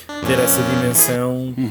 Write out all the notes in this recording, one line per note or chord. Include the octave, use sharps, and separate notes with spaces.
D4
F2 A#2 C#4
E3 G#4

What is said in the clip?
ter essa dimensão